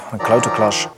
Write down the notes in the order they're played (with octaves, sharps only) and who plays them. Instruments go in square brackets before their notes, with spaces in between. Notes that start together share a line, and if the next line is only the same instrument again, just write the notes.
[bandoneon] D#3 F3 [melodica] F#3 D5 A#5